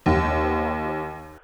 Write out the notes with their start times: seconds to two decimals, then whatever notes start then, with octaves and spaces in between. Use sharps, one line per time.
0.06 D#2